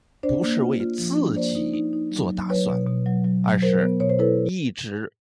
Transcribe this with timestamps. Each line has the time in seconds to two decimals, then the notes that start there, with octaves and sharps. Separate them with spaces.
0.23 D4 C5 D5
0.43 A#3
0.61 F4
0.80 F4
0.98 F3
1.17 D4
1.36 A#3 C5 D5
1.55 D#4
1.74 D#4
1.93 D#4
2.11 F#3
2.30 F#3
2.49 F#3 B4 C#5
2.69 B2
2.87 B2
3.06 F#3
3.25 F#3
3.45 F#3
3.62 F#3 A#4 C5
3.82 B3
4.00 B2 C#5
4.09 C5
4.19 E4 A4 B4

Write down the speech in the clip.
不是为自己做打算，而是一直